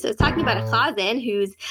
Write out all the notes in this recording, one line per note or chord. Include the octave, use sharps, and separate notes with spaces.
F#2
B2
G2
G#3
A2